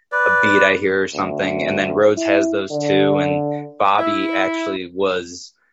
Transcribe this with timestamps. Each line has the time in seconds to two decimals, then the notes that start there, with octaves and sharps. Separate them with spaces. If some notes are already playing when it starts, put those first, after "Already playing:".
0.12 B4 D5
1.14 D2
2.17 E4
2.71 D3
3.98 E4